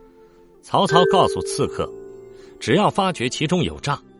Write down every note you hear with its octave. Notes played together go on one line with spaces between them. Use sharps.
G4 A4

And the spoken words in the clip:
曹操告诉刺客，只要发觉其中有诈，